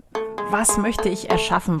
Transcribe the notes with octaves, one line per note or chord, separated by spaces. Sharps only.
A3
G#3
G#3
A3
A3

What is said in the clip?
was möchte ich erschaffen?